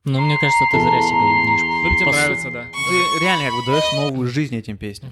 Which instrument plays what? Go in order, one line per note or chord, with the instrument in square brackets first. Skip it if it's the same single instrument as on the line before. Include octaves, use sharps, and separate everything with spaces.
[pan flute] A#5 [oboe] C6
[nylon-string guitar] E2 A4
[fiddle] C#6
B5
D#5